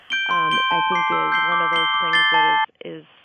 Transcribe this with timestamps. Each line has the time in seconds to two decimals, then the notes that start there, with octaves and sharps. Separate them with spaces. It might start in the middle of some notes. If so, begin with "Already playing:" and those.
0.10 G6 D7 G7
0.31 C6
0.51 G6 D7 G7
0.71 A5
0.92 D6 C7
1.12 E6
1.32 G6 C7 G7
1.52 D6
1.73 C7 G7
1.94 D6
2.13 A6 C7 G7
2.34 A5